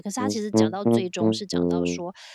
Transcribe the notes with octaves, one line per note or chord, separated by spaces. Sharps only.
G#2
A2
A#2
A2
F2